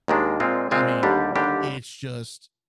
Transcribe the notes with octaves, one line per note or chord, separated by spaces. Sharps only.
D#2 D#3 G#3 D4
A#2 G#3 C4 F4
A#2 G#3 C4 F4
D#2 D3 G3 D4 G4
D#2 D3 G3 D4 G4